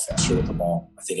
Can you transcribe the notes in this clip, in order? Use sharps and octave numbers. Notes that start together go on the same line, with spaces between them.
C#4
E3
B3
D#3
E4